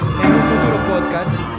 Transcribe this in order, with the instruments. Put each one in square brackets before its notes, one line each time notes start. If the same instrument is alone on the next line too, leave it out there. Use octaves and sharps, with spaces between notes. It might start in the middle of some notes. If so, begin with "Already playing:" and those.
[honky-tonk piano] D2 D#3 D4 F6 G6 C7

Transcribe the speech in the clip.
en un futuro podcast